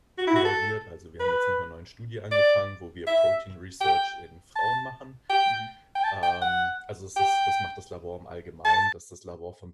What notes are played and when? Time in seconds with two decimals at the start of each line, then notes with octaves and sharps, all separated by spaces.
0.18 F#4
0.27 E4
0.36 F#4
0.45 A4
1.20 B4
2.32 D5
3.07 E5
3.81 G5
4.56 A5
5.30 G5
5.95 G5
6.04 A5
6.23 G5
6.42 F#5
7.17 G5
8.65 A5